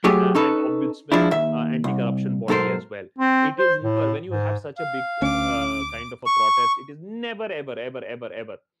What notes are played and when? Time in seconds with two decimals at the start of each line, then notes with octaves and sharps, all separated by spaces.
0.04 F#3 A3 G4 G#4
0.35 C#4 D#4 A4 B4
1.12 F3 G#3 D4 E4
1.31 D#2 E5
1.84 C2
2.48 B1 G#2 A4 A#4 C5
3.18 C4
3.59 C5
3.83 A2
4.27 G#2
4.78 F5
5.22 D2 C#4 D6
6.26 C#6